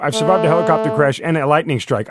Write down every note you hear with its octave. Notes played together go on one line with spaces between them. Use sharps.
A3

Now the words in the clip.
I've survived a helicopter crash and a lightning strike.